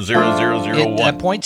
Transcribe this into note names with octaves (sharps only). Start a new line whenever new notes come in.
F3 A3 D4 F4